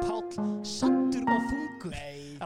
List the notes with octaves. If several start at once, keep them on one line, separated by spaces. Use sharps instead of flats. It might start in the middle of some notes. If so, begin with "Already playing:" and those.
Already playing: F4
G#3
C4 F4
A#3 A#5